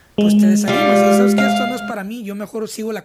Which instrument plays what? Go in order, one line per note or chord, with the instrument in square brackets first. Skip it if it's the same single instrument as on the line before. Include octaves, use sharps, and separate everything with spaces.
[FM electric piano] G#3
[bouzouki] G3 F4
F5